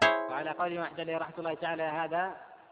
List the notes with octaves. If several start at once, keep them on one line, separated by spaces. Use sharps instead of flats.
E4 G#4 C5 C#5